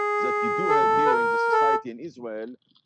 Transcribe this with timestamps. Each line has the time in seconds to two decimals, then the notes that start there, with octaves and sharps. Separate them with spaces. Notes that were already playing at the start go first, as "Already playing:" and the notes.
Already playing: G#4
0.69 A4
1.06 B4
1.10 A#4
1.52 A4